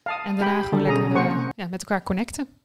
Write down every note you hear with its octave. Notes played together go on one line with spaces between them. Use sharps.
F5 A5 D#6
G4 G5 B5
D3 F#3 A4
B2 G3 C#4 G#4 A#5 D#6
C3 A#3 C5 F#5 C#6